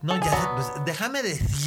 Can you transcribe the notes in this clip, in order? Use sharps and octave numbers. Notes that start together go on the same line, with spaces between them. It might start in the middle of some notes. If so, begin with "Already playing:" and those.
A4
G#4
F#3 B3 D4 F#4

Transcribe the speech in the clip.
No, ya pues, déjame